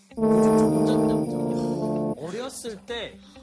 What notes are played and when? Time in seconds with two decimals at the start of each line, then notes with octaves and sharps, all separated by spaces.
0.19 D#2 D#3 A3
0.71 A3
1.24 D2 D3 F3 A#3
1.78 A3